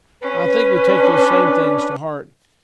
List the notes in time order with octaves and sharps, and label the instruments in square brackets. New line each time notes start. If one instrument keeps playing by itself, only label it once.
[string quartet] C#4 [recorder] B4
[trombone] D4